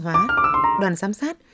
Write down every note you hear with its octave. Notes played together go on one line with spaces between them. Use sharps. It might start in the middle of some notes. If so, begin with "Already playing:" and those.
D6
F6
D6
E6
C6
A#5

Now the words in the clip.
Hóa, đoàn giám sát,